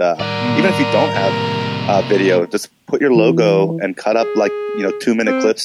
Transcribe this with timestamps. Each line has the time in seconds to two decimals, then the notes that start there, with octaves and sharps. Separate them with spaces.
0.20 A2 D#3 G3 A#4 D5 F#5
1.15 C3 A#3
3.15 E3
4.21 G#4
5.27 C4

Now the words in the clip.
uh, Mm-hmm. even if you don't have uh, video, just put your logo and cut up like you know two minute clips